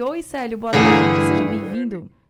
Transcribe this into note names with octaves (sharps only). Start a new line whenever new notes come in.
G2 D3 E3 A3 G#4